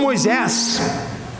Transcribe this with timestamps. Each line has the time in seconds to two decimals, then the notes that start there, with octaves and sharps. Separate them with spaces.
0.04 A3
0.14 B3
0.25 E4
0.35 A#3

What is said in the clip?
Moisés